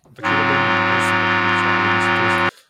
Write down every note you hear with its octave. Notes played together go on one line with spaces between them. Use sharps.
G#2 F#3 C4 F4